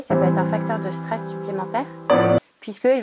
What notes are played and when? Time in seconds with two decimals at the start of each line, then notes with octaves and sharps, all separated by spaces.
0.10 E3 G3 C4
2.10 A2 F3 B3 D5